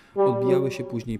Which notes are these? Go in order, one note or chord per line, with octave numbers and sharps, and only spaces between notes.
G3
F#3